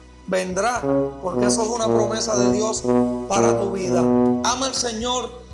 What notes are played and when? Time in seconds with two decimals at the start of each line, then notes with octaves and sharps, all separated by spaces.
0.82 C#3
1.34 B2
1.84 A#2
2.33 B2
2.84 B2
3.35 A#2
3.85 B2